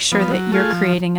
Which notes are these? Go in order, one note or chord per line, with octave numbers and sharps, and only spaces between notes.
F3 B3
F#3
A3 F4 G#4
F3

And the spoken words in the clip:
sure that you're creating